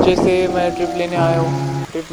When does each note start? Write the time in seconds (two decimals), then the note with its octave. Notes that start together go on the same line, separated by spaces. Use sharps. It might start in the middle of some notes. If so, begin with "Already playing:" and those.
Already playing: F2 F3 F5
0.48 F#5
0.80 F5
1.13 D2 C#3 F3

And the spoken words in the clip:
जैसे मैं ट्रिप लेने आया हूँ ट्रिप